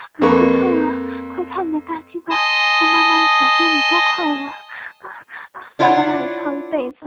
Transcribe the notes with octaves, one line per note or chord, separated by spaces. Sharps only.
F2 A#3 A4 B4 C#6
D#5 G#5 A5 C6 D#6
D4 E4 F4 C#5 D#5 F#5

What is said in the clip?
儿子看啊，快看你的大鸡巴在妈妈的小臂里多快乐！啊啊！妈妈让你操一辈子。